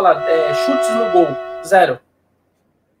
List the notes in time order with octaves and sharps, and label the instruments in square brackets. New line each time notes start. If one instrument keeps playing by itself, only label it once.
[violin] F#4 E5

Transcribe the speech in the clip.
lá, é, chutes no gol, zero.